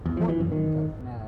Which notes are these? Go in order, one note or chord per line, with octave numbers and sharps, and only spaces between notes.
E2
F3
E3
F#2
D#3